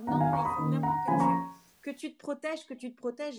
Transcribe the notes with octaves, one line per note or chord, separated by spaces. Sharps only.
D#3 F#3 B3 F#5 A#5
F5 G#5
A#5 C#6
B5 D#6
D#3 A#3 C#4
F#5 A#5
F3 A#3 C#4 G#5 B5
A#5 C#6